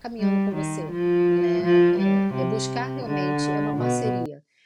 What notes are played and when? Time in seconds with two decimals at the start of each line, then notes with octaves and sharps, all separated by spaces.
0.20 G3
0.55 D#3
0.91 F3
1.63 F3
1.98 G3
2.34 C3
3.05 D3
3.77 B2